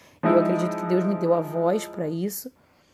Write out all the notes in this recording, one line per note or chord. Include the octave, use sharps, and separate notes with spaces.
F3 G#3 D#4 E4